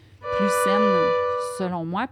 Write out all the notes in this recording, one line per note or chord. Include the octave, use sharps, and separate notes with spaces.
B4 D5